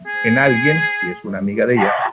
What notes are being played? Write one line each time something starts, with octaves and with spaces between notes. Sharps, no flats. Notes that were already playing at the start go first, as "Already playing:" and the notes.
G#4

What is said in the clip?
en alguien, y es una amiga de ella,